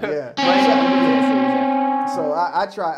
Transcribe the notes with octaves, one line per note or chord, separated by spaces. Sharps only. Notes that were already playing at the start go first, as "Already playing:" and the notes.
C4 C#4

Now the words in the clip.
yeah. But anyway, Shout- we'll get to that series after. So I, I tried.